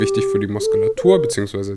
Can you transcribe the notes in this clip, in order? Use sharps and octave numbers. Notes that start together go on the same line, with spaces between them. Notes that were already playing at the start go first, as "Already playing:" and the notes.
Already playing: G4
G4
A4
C5
A#4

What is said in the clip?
wichtig für die Muskulatur bzw.